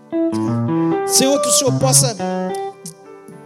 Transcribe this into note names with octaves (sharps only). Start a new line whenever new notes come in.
E4
A2
A#2
E3
G4
D5
C3
C#3
F#3
G4